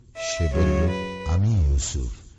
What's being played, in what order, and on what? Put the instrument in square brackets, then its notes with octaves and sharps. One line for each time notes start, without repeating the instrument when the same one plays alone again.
[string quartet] E5
F#2 C#3 F#3 C#5
B4